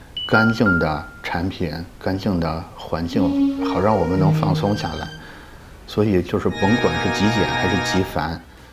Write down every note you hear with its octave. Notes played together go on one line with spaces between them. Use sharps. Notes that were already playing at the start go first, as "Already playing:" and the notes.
F#7
F6
F6
C#4
A#4
D#3
G6
B2 A#3 D#4 A#4 G#5 A#6